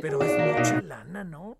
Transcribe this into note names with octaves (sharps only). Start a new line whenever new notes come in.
G#4
D4 D#4 F#4
A#3
F#4 A#4
B2 D#4 F#4